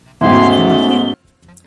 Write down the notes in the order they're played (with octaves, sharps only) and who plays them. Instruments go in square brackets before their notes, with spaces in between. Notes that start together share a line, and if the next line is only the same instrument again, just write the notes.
[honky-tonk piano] E2 G#2 [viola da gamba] B2 A3 C#4 [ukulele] E4 G4 [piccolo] C6
[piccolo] G7